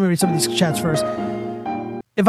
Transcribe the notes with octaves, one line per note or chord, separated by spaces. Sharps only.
A#2 F3 G#3 G5
A#2 G#3 F5
D#5
A#2 G#3 F5
A#2 G3 G5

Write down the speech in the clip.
let me read some of these chats first. If